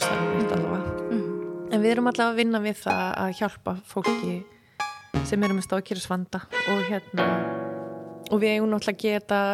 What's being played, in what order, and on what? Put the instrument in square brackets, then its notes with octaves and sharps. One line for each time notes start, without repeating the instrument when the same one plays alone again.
[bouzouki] D#3 F3 G#3
[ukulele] G#5
[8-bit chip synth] A#3 G#4 C6
G#5 D6
D#2 C#3
C#6
[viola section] B4
[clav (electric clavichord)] A#2 E3 F#3 C#4